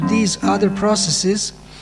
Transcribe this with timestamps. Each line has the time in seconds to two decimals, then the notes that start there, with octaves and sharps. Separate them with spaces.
0.02 F#2
0.43 G2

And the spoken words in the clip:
these other processes,